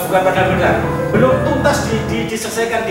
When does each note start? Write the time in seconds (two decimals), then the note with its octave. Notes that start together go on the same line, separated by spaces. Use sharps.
0.21 C#3
0.36 E1 G4
0.52 D2 G4
0.67 E3 A4
0.83 D3 B4
0.99 E1 C5
1.14 D2 C#5
1.30 E1 D5
1.45 E3 C#5
1.61 D2
1.77 C#3
1.87 A4
1.92 D2
2.08 E3